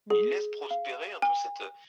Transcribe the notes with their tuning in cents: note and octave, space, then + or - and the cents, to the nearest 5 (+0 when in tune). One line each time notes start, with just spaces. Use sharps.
G#4 +20
F5 -15
G#5 -40